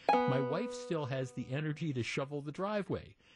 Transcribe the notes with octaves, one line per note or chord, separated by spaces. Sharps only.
B3 G#5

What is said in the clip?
my wife still has the energy to shovel the driveway.